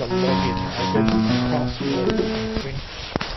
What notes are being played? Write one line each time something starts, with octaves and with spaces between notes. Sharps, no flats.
F#3
F#2
F#2
A2
A2
B2
C#3
F#3
A3
A3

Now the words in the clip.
a login identity password kind of thing,